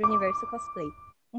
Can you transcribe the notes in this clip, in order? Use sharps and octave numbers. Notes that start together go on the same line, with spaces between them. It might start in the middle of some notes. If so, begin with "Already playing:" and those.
D6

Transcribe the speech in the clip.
o universo cosplay, um